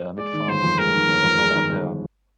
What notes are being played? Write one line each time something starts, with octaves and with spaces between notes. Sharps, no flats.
G#3 D5
D#3
G1 C5
F2
G#3 A#4
D#3
G1
F2
G#3
D#3
G1